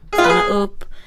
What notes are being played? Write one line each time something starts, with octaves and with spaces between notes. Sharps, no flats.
G#4
F4
B4
G#4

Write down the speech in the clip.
Stanna upp,